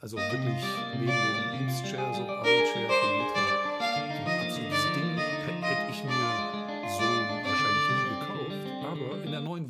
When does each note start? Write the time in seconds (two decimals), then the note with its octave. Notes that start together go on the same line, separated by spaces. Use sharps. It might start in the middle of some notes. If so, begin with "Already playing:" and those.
0.17 A#3 D#5
0.32 C3
0.47 F4
0.63 G3 D5
0.77 A#3
0.93 C3
1.07 F4 D5
1.23 G3
1.38 A#3
1.53 C3
1.68 F4
1.84 G3
1.98 G#4
2.14 G3
2.29 D5
2.44 D4 A#4
2.60 G#4
2.75 G3
2.89 C5 D5
3.05 D4
3.20 G#4
3.35 G3 D5
3.50 D5
3.65 D4
3.80 A#3 F5
3.96 D3
4.10 D#4
4.26 F3 D#5
4.41 A#3
4.56 D3
4.71 D#4 D5
4.86 F3
5.02 A#3
5.17 D3 D#5
5.33 D#4
5.47 F3
5.62 F4 D#5
5.78 G#3
5.92 G#3
6.07 D4 D5
6.23 F4
6.38 G#3
6.54 G#3
6.69 D4
6.83 F4
6.99 G#3 D5
7.14 G#3
7.29 D4
7.44 C4 D5
7.59 D3
7.75 D3
7.89 G3
8.05 C4
8.21 D3
8.35 D3
8.50 G3
8.66 C4
8.81 D3
8.95 D3
9.11 G3
9.27 A#3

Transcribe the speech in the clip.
Also wirklich neben dem Eames-Chair, so Alu-Chair von Vitra, so ein absolutes Ding, hätte ich mir so wahrscheinlich nie gekauft. Aber in der neuen